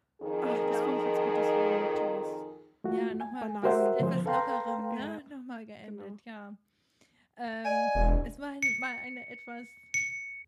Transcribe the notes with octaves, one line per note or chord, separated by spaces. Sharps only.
F2 D#3 G#4
A3 F4 F#4
G#5
F#4 G4 A#4 C5 E5 F#5
C#3 F3 C5
A4 B4 F5 G5 A#5 C6
D5 D#5 F5 G#5
E1
C#7
C#7